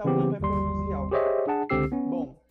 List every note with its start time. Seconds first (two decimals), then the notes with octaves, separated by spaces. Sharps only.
0.05 C#3 E3 B3 C4 G4
0.40 G1 D#2 G3 C6
1.12 G4 G#4 C5 C#5 D#5 E5
1.47 D4 G#4 F#5 A5
1.69 C#2 D3 C4 G4 E6 C7
1.92 B3 C#4